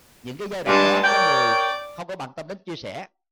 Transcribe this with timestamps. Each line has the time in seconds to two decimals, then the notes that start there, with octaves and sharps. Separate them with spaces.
0.66 G2 G#3 A5
1.03 A#4 C#5 D5 G5